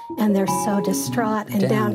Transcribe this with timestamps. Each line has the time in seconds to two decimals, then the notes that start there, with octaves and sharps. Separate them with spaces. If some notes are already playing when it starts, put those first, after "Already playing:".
Already playing: A#5
0.10 E4
0.29 C#5
0.48 F#3 G#5 B5
0.67 G#4
0.86 C#4
1.06 B2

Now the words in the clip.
and they're so distraught and Down.